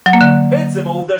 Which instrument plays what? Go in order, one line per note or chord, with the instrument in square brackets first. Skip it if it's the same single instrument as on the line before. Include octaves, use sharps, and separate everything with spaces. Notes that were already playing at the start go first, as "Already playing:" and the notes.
[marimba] F#3
A#3
D3